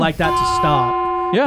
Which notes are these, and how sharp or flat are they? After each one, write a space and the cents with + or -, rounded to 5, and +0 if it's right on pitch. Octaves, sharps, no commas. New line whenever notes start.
F4 +20 F#5 +15 C6 -10